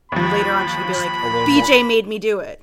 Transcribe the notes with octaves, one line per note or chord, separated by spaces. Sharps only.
D#2 F3 B5